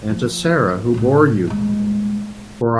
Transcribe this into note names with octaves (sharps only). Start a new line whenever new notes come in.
F3 A#3
A2 D3
D#1 G#3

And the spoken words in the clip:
and to Sarah who bore you. For